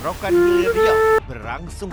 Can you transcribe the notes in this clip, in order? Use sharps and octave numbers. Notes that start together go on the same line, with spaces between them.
F4
A#4
A4